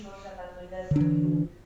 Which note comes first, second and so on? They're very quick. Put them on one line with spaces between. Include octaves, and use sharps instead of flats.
D3 D4 E3